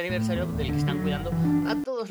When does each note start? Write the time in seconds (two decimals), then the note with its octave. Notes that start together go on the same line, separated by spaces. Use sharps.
0.10 A2
0.36 E2
0.53 D1
0.68 D3
0.88 F#3
1.04 F#1
1.32 E3
1.45 D4